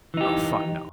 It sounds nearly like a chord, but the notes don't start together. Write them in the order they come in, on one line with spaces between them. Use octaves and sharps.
E3 D#4 G4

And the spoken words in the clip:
Oh fuck no!